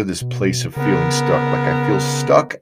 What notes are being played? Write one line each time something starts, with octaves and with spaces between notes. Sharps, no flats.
B2
C#3 B3 A#4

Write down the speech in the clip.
of this place of feeling stuck. Like I feel stuck